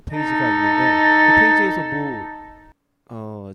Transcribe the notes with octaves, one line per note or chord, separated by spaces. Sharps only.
D#4 A4